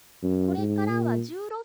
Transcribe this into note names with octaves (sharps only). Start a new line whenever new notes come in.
F#2
G#2
A#2